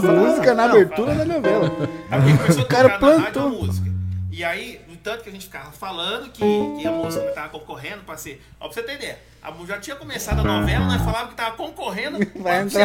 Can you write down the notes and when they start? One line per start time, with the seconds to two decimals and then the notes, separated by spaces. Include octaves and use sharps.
0.03 F#4 D5 D#5
1.44 E3 D#4 C5
2.12 G1
3.62 F#2
6.41 G#3
6.60 D4
6.85 E4
7.03 E3
7.16 C#5
10.31 C#2
10.44 G#2
10.64 C2
10.78 F#2
10.98 A1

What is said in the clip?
música na não, abertura da novela. A O cara plantou. música. E aí, no tanto que a gente ficava falando que, que a música não tava concorrendo pra ser. Ó, pra você ter ideia. A, já tinha começado a novela, nós falávamos que tava concorrendo Vai pra ser a